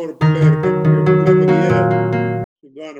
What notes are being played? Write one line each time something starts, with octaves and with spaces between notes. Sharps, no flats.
D#3 A#4
D#3
F#3
D#3
F#3
F#3
A#3 F#4
A#2
A#3
A#3